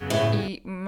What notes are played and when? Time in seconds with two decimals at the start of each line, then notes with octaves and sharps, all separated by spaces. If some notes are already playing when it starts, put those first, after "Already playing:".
Already playing: F#2 C#3 F#3 B3
0.10 A2